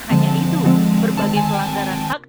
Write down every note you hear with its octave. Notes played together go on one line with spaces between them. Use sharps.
D3 F3 G#3 C4 A5
D3 F3 G#3 C4
D#3 G#3 C4 A5
G#5
G5